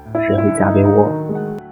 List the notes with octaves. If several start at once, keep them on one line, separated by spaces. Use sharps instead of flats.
E4
E4
D#4
D#4
D#3
G#3